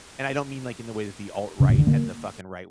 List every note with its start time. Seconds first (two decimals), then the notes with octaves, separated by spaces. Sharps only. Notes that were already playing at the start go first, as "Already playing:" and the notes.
1.60 C#3
1.69 A#2
1.78 D3
1.87 A#3